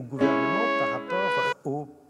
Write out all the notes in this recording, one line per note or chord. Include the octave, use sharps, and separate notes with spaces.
G#3 C#4 E4 C#5
B4